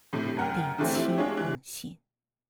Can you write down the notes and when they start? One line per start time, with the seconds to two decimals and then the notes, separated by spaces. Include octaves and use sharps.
0.13 A2 C3 A3 E4
0.37 F#2 A#4 F#5 G5 F6
0.78 D3 E3 F3 A3 C4
0.95 C4 E4 G4
1.18 G#3 D4 F4 G#4 C#5
1.37 E3 G#3